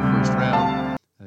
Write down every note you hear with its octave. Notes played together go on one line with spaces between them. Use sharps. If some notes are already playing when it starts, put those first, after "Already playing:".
Already playing: D2 C3 G3 G5
F5 A5